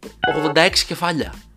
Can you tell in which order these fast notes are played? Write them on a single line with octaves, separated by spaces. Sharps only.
F#5 G#4 A4 C#5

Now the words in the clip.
86 κεφάλια,